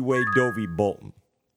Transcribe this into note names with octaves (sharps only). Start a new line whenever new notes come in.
C#6
G#6
A6
D#6
G#6